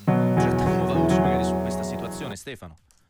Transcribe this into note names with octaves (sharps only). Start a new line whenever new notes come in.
B2 F#3
E2 F#3
E2 F#3
E2 E3
F#3
E2 F#3